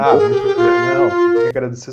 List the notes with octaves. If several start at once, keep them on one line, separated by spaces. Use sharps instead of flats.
A#4
G#4
G4
G4
F4
F4
A#4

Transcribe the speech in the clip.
Ah, pouco. muito. é, Não, quem tem que agradecer